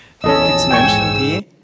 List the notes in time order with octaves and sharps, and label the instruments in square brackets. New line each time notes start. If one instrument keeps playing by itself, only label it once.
[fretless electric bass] A#1 E2 C#4 [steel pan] A4 D#5 [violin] E6
[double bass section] G#2 [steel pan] G5 G#5 C#6